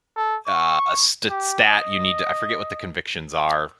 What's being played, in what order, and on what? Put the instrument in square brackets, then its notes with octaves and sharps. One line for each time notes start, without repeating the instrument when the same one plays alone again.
[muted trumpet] A4
C#6
G4
D#5